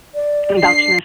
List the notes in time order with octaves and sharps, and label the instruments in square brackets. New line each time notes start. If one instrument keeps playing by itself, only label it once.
[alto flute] D5
[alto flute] D4 [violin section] C7